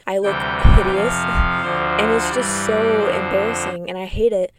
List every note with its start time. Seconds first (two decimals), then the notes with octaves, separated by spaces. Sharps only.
0.23 D2 C3 E3 G3 G5
0.58 G5
0.92 F2 C3 F3 F5
1.61 D2 D3 F3 C5
2.30 G2 E3 G3 D5
2.99 F2 D3 F3 C5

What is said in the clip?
I look hideous. and it's just so embarrassing and I hate it.